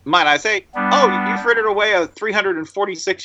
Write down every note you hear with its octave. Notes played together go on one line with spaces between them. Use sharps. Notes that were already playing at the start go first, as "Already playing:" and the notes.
G3 B3 D4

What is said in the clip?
might I say, oh, you frittered away a 346